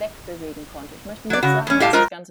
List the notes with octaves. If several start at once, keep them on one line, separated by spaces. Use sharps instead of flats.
F#3 D5
C#3 F#4
E2 C#4
A2 G4 F5 A5
G#3 F4 A#4 C5